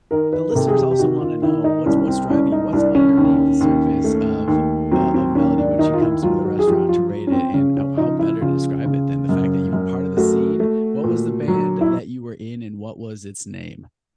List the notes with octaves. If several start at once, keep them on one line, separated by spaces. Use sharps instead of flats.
D#3 A#4
B4
A#4
C3 A4
G#4
G4
G4
D#3 F#4
F4
D#3 E4
D#4
C2 C#4
C4
C2 C#4
D#4
C2 D4
C#4
D#2
D#2
A3
D#2
F#3 C4
C4
D#2 C#4
D4
D#3 D#4
F4
E4
F#3 F4
F#4
G#4
F3 G4
F4
F3
C#4
C4
C#3 C#4
C#4
F3 D#4
E4
C#3 F4
C#3
F#2
F#2
A3 F#4
A3
A#2
F#3
E4